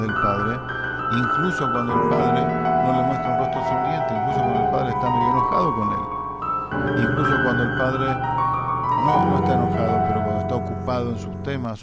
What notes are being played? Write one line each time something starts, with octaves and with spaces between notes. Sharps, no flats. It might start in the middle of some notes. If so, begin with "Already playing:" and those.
Already playing: C#2 B2 G3 D6
F#6
E6
D6
E6
F#6
G6
F#6
E6
F#6
E6
F#6
F#6
E6
D6
E1 E2 B2 A#3 B5
E5
F#5
E5
F#5
E5
F#5
E5
F#5
G5
A#5
E5
F#5
G5
E5
F#5
C#2 C#3 G3 F#5
G5
F#5
B5
A#5
B5
C#6
C#6
C#6
C#6
E6
E1 D2 D3 G3 C#4 F#6
G6
F#6
E6
G6
F#6
F#6
G6
F#6
E6
G5
A#5
C#6
D6
C#6
B5
A#5
B5
F#5
F#1 F#2 E3 G3 G5
F#5
E5
F#5
E5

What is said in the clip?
del Padre, incluso cuando el Padre no le muestra un rostro sonriente, incluso cuando el Padre está medio enojado con él, incluso cuando el Padre no, no está enojado, pero cuando está ocupado en sus temas